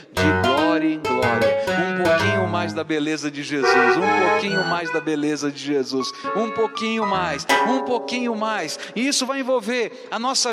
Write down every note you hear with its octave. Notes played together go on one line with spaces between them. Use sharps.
F#2
F4
D#4
A4
A#2
C#4
F#3
E3
G#2
F#4 G4 A#4 B4
G#2 G#3 A4 G#5
F2 E3 F#6
B4
C#6
C#4 A4 C#5
D6
D#5 A#5 B5 D#6
E2
C#3 G3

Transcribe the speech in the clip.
de glória em glória, um pouquinho mais da beleza de Jesus, um pouquinho mais da beleza de Jesus, um pouquinho mais, um pouquinho mais, e isso vai envolver a nossa